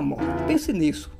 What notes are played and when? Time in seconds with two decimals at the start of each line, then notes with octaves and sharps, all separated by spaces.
0.18 E2 C#3 E3 F4
0.28 F4
0.37 E4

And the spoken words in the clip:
morte. Pense nisso.